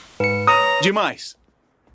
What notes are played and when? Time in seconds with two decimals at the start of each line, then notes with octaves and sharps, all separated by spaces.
0.20 G#2 B4 C#7
0.47 C#5 A#5 D#6